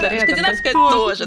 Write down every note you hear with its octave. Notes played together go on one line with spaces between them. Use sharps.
E7
B6
A#6
B5